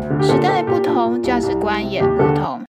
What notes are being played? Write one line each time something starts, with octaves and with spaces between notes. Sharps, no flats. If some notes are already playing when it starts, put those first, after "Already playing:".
Already playing: D2
D3
G4
A#2 A4
A#2 A4
A#2 G4
A#2 F4
A#2
C2
C2
C2
C3
D#2 G4
D3 A4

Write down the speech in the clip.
时代不同，价值观也不同。